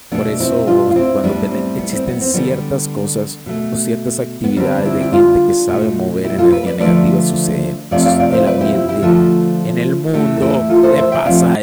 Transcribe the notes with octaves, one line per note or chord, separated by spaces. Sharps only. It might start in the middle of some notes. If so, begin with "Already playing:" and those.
B2 A3 B3 D4
C4 E4
D4 F4
F4
C4 E4
A2 G3 B3 D4
C4
B3
C4
B3
C4
D3 G3 B3
B2 A3
B3
D3 G3 C4
D4
C4 E4
G4
D4 F4
B2 A3
E4 G4
F4 A4
G4 B4
B4 D5
D3 F3 A3 B4 D5
C3 F3 A3 D5 F5
D5 F5
D5 F5
C5 E5
B4 D5
E4 G4
E4 G4
E4 G4
D3 F3 A3 F4 A4
A2 E3 A3 E4 G4
A4
E4 G4
F4 A4
A4 C5
C5 E5
E5 G5
C3 F3 A3 D5 F5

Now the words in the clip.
por eso cuando existen ciertas cosas o ciertas actividades de gente que sabe mover energía negativa, sucede, el ambiente en el mundo le pasa